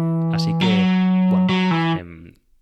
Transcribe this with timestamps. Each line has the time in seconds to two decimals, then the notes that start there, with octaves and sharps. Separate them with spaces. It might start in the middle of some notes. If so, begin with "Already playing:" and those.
Already playing: E3
0.61 F#3
1.49 F#3
1.71 E3